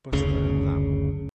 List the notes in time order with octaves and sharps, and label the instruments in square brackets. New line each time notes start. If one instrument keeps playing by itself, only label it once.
[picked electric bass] F#1 D2 C#3